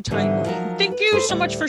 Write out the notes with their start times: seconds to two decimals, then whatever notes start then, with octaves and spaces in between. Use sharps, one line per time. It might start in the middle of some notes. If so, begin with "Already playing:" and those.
0.10 G#2 D3 E3 G3 B3
0.46 F3 F#3 D#4 A#4
0.91 B4
1.12 G#4 A4 B4 C5
1.29 D2 A2 G3 D5